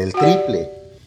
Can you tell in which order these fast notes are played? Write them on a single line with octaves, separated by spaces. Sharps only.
F#4 F#5 G4 D5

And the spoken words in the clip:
el triple.